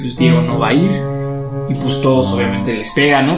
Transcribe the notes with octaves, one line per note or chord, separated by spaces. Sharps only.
E3
C#3
C#3
C#3
G2